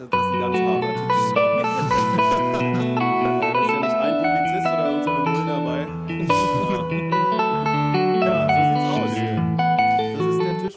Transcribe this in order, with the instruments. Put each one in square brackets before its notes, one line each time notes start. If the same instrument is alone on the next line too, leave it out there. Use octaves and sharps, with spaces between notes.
[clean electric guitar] F#2 B4
F#3
A3 F#4
B1
A4
B1
B4
A2
A3 D5
B1
A4
B1
B4
A2
E4 B4
B2
B2
A3
A4
E4 F#4
B2
B2 A4
B4
A3
A4
B3 E5
D4
E2 F#5
E3
B3 E5
D4
E2 B4
E3 A4
D4
E2
E2
E3
D4 B4
E2
E2
E3
F#3 B4
A3
A4
D2
A4
D3
F#3 F#4
A3
E5
D2
F#5
D3
B3
A2
A2
E3
B3 F#5
A2 F#5
A2 A4
E3 F#4
F#3 A4